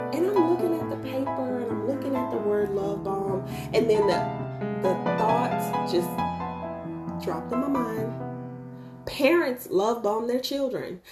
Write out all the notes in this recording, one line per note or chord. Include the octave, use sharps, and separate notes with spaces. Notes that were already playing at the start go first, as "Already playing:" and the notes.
Already playing: B2 A3 B4 D5
C4
B2 G#5 B5
A3
A2
C4
E4 G#5 B5
G#3
A2
C4
E4 A5 C6
G#3
D2
E3
G#3
C3
D2
E3
G#3 A5
B5
F5 A5
C3
C3
G#3
B3 G#5 B5
F3 B4 D5
A5
C3 E5 G#5
G#3 F5 A5
B3 G#5 B5
F3
F2 G#5 B5
B3 A5 C6
E4
E3
F2
B3
E4 C6 E6
E3 B5 D6
C3
B3